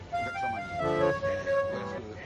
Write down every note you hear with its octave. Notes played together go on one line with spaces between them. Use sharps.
F5
G5
F5
D3 F3 A3 E5
C#5
C#5
C#5
A2 E3 G3